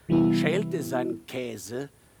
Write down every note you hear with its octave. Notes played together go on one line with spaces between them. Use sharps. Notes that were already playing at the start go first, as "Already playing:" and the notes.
C3 E3 G3 B3 E4